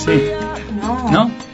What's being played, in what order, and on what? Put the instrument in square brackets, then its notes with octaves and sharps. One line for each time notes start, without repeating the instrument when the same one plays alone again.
[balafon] G#4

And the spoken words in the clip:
Sí. No. ¿No?